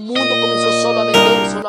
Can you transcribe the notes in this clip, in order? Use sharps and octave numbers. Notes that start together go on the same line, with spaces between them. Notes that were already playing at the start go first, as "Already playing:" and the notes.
A#2 D#5
C2 D4 A#4 F6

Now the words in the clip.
mundo comenzó solo a vender, solo